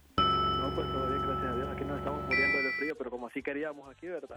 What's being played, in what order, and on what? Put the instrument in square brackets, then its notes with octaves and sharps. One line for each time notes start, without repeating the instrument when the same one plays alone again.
[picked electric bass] C#2 F#2 [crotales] E6
[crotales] B6 D7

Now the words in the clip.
No, pues todo bien, gracias a Dios. Aquí nos estamos muriendo de frío, pero como así queríamos aquí, ¿verdad?